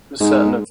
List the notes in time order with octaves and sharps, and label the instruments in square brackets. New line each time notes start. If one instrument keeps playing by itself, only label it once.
[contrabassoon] G#2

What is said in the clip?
certain of